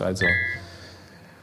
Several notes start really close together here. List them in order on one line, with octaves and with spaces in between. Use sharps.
A6 B6 G#6 C7